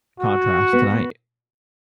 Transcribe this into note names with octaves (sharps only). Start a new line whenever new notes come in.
F#4
B3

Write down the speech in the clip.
contrast tonight.